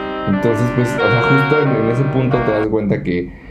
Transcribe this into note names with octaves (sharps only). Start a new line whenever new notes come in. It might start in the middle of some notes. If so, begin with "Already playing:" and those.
Already playing: G3 C4 D#4
C3 G3 D4
F#2 F#3 A#3 F#4 A#4
F#2 D#3 G3
C3 D#3 G3 A#3 F#4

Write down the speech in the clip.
Entonces pues, o sea, justo en, en ese punto te das cuenta que,